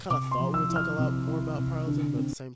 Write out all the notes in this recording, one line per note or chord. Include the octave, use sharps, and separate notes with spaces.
C3 D6
C6
F3
E6
E4
F6
C3
E4
C3
D3
C4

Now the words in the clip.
kind of thought we would talk a lot more about powerlifting, but at the same